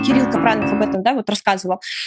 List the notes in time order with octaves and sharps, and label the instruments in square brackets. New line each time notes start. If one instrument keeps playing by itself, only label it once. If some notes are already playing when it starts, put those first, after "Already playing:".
Already playing: [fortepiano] A2 [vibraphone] C#4
[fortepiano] D2
E3
[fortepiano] D2 [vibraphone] C#4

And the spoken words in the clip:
Кирилл Капранов об этом, да, вот рассказывал.